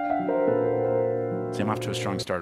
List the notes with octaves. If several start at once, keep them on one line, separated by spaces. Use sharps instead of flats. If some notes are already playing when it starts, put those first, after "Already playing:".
Already playing: D4 F5 G5
E5 F#5
F#3
A#4 C5
A#2 A4 B4
A#4 C5
A#3
A#4 C5
D4
F#3
A#2
A#3